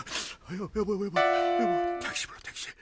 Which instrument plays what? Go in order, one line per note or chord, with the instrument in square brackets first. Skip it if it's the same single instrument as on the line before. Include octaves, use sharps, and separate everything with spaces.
[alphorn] F4 [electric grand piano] D5 E5 F#5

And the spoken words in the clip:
여보, 여보, 여보, 여보, 택시 불러, 택시.